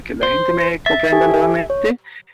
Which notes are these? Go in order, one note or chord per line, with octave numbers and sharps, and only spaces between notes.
C5
E5 A6
G4 A4 G#5
C#5